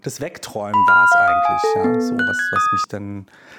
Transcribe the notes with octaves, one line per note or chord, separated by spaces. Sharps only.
B5
F6
F5
D#6
G#5
A4
B3
F#6
G#6
D#6